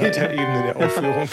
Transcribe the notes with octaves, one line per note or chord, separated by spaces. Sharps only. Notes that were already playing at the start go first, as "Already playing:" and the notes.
D5
G4 D5 F#5 C6
F#4 A#4 E5
G#4 A4 C5 D5 G#5